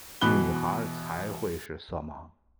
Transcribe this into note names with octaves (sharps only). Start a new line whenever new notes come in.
B2 E3 B5 F#6 G7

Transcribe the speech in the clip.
女孩才会是色盲。